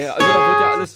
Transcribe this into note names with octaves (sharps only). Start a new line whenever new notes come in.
G#4 C#5